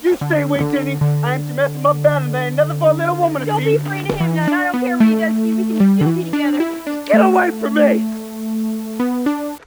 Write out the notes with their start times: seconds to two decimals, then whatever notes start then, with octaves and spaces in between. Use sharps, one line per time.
0.21 D3
0.61 D3
1.01 D3
4.20 E3
4.48 D4
4.74 B3
5.00 A3
5.80 G3
6.01 D3
6.06 E3
6.33 D4
6.60 E4
6.87 D4
7.13 A3
9.00 B3
9.26 D4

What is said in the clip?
You stay away, Jenny. I am to mess him up bad and there ain't nothing for a little woman to see! Don't be afraid of him, none. I don't care what he does to you. We can still be together. Just Get away from me!